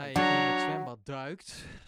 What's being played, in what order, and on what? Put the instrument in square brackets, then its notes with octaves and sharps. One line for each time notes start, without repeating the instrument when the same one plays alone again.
[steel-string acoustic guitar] F#3 [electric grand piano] D4 [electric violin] C#5 A#5 [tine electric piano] F#5